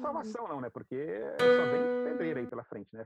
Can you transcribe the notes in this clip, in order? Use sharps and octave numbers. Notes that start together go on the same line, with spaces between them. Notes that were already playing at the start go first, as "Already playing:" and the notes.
B3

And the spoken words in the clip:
salvação, não, né? Porque só vem pedreira aí pela frente, né?